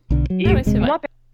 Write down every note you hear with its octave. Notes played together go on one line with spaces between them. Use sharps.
B1 D3
F#3
C2 F#2 A2
D#1 C3 G#3